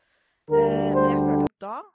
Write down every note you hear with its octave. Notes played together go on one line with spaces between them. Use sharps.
D2 D3 G3 A#4
C5